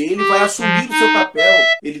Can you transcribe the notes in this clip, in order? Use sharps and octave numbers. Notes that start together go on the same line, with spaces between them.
G4
F3
D#4
E5